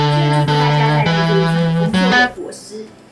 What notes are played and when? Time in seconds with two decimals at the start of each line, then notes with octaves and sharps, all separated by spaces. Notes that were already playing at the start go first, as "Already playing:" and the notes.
Already playing: D3
0.48 D3
1.06 E3
1.94 F#3
2.12 B3